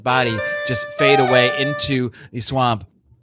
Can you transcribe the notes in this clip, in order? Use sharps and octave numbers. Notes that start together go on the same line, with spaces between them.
A#4
C5
D5
D#5
G5
F#5
D5